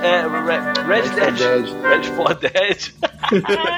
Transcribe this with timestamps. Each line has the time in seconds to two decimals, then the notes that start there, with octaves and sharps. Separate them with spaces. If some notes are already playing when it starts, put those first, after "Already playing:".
Already playing: F#2 D3 G3 B3 D4
0.08 D#5 F5
0.30 D#5 F5
0.51 C#5 D#5
0.64 D5
0.73 B4 C#5
0.87 C5
0.95 B4 C#5
1.10 C#5
1.16 A#4 C5
1.38 B2 G3 B3 D4 A4 B4
1.81 A#4 C5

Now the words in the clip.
É, Red, Red, Red 4 Dead. Dead. Red 4 Dead.